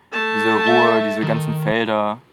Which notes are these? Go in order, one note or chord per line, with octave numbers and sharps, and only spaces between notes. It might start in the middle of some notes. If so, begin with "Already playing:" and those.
A3 A5
E5
D#3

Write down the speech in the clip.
diese Ruhe, diese ganzen Felder.